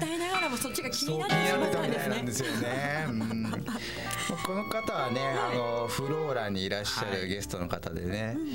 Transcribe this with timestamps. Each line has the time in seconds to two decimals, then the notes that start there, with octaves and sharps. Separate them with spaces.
0.34 E6 D7
1.29 G#3 G4 C#5 F#5
4.06 G4
4.37 C#6
4.98 F#4 G#4 B4
5.43 D5
6.02 G#4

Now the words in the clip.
歌いながらもそっちが気にそう気になってしまなったんですね。たいなんですよね。うん。まあこの方はね、あのフローラにいらっしゃるゲストの方でね、